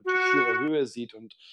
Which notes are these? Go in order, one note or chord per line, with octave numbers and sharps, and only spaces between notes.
F#4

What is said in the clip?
und die schiere Höhe sieht und,